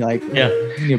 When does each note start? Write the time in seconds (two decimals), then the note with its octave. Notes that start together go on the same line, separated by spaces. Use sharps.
0.12 F#4
0.21 D#4
0.30 C#5
0.39 A#4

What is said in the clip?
like, oh, Yeah. you